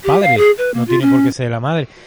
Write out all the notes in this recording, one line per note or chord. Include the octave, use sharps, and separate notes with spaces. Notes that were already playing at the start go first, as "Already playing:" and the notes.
G4
F5
G#4
B4
A#3
F4
C#4